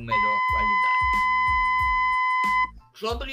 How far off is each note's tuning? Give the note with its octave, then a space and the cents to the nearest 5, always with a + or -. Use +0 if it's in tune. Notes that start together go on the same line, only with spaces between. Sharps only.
B5 +45